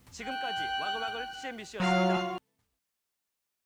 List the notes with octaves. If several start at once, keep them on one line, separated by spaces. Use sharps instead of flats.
G5 F#6
F#3 F4 F#4 F5